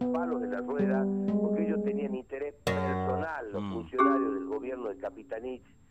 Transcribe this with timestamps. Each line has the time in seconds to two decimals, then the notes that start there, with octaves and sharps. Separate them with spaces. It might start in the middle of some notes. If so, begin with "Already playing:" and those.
0.01 B3
0.79 G3
1.28 G#3
2.67 F#2
3.99 C#4 G4 G#4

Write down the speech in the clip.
palos en la rueda porque ellos tenían interés personal, los mm. funcionarios del gobierno de Capitanich,